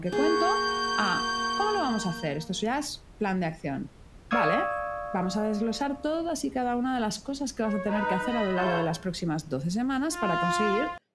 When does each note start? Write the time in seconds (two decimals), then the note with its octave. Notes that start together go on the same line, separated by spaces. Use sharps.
0.12 A#3 F#4 G#4 G6
4.31 D5 F5 C#6 D#6 E6 G#6
7.62 C#5
7.88 D#4 B4
8.25 D#5 B5
8.56 G#2 E4 F4 C#5 A5 G6
10.10 F4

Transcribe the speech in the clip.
qué cuento, a cómo lo vamos a hacer. Esto ya es plan de acción. Vale, vamos a desglosar todas y cada una de las cosas que vas a tener que hacer a lo largo de las próximas 12 semanas para conseguir